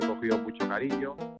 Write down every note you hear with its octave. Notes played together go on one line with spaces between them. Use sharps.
A#3 E4 A#4
A#3 E4 A#4
G3 B3 D4 G4
G3 B3 D4 G4
E3 A#3